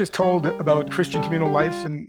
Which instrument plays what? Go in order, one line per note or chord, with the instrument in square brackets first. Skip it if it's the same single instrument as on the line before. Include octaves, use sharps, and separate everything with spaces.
[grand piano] G3 [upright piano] C#5
[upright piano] A#4
[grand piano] C#3 [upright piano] D5
[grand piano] G3 [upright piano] A4
[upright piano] G4
[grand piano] F4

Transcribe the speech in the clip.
is told about Christian communal life in,